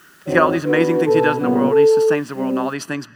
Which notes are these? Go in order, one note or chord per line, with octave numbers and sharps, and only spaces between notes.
F2 G#2 C4 D#4 F#4 C#5
B3 D4 F#4 B4
B2 A4 B4
A#2 C#3 G3 B3
A4
G3 C4